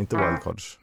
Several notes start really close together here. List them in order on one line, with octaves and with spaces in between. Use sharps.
E3 C#4 C4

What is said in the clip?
Inte wildcards.